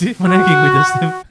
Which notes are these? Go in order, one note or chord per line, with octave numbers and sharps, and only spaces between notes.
F#4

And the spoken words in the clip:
siis ma nägin, kuidas